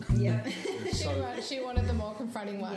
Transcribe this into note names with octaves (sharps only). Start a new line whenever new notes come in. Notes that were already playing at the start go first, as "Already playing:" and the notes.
A#2
F#2
F#2
E2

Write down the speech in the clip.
Yeah, she, So- she wanted the more confronting one.